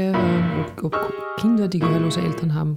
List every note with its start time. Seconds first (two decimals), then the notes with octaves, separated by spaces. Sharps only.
0.14 F#1 G2 A#2 E5 B5
0.92 G4 G#4 D#5 C#6 E6 F6
1.81 A#2 G#3 E4 C#6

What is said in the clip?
äh, ob, ob Kinder, die gehörlose Eltern haben,